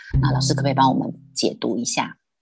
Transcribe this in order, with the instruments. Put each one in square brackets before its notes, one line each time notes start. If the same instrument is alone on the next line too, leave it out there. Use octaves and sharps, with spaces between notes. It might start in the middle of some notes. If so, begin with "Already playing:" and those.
[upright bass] C3 E3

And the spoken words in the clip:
那老师可不可以帮我们解读一下？